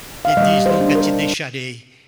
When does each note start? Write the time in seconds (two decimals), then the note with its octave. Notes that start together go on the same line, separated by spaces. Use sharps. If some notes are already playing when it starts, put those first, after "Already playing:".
0.25 F5
0.37 G3 D#5
0.66 C5
0.81 D4
0.95 A#4